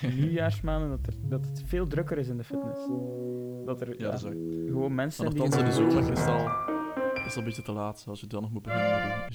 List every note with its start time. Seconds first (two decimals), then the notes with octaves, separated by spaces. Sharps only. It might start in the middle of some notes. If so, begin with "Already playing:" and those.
0.20 D#3
0.39 G#2
0.59 F#1
0.91 C2
1.04 A2
1.23 C#3
1.63 G1
1.90 D3
2.51 C#4
2.89 B2
4.19 E2
5.52 B2
5.76 E3
5.94 F1
6.17 G#1
6.47 D6
6.68 D#4
6.97 C4
7.16 D7
8.68 F3 F4 D5 F5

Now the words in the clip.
nieuwjaarsmaanden, dat, er, dat het veel drukker is in de fitness. Dat er Ja, ja, dat is waar. gewoon mensen zijn die nogthans in nog de zomer is al, is al een beetje te laat als je dan nog moet beginnen met je, je